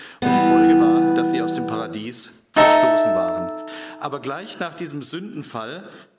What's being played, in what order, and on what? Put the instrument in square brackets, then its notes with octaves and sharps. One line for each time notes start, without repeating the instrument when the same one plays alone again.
[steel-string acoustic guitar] E3 G3 B3
[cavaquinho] D#4 A4 E5 A#5